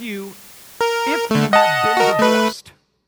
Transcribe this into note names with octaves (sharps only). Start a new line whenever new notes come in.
A#4
D3 A3
D#5 F#5 A5
F#4 A#4
A3 B4